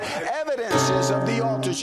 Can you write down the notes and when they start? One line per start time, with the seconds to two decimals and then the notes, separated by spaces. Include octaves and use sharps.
0.71 C3 C#4 D#4 A4